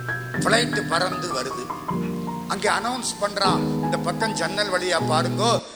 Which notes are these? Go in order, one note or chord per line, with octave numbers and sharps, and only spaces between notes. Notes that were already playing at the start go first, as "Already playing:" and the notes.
Already playing: B2 E6 G6
G#6
D#2 D3 G3 B3 A6
A6
G#6
G#6
D#6
D6
C#6
C6
F2 D3 G3 A#3 C6
A#5
A5
D#2 D#3 G#3 B3 A5
G#5
A5
B2 G#3 B3 G#5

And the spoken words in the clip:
ஃப்ளைட்டு பறந்து வருது. அங்கே அனௌன்ஸ் பண்றான் இந்த பக்கம் ஜன்னல் வழியா பாருங்கோ